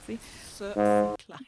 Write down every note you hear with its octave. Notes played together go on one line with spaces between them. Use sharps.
G#2